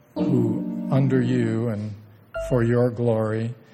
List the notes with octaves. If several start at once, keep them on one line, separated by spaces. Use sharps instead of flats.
F3 F#3 A#3 D4 D#4
G1 E5 F6